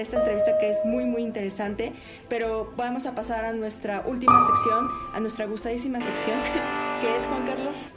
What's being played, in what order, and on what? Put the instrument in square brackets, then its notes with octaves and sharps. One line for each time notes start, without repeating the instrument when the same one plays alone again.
[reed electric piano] D#5
[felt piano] D6 D#6
[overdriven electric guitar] D3 G3 [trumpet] D4